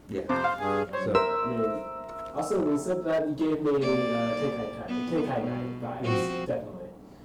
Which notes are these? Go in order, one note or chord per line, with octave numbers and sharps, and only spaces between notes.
F2 C3 C5 D6
F5
G2 G#4
C5 C#5
A#4 C5 E5 E6
A#3 D5
B3
B2
F3 C4 F#4